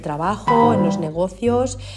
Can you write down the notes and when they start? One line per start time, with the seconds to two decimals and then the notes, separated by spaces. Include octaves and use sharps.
0.47 D#2 B5
0.62 G#2
0.74 G3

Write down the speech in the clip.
trabajo, en los negocios,